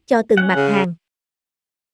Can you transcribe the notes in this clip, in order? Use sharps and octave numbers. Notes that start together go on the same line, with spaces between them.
C#4 F#5
C#3